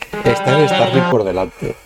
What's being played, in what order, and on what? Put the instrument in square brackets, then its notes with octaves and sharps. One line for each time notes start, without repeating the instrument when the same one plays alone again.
[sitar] G#3
G3
G3
F#3
F3